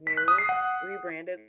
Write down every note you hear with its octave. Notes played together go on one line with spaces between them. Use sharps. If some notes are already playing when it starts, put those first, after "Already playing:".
B6
F#6
D#6
C7
F#5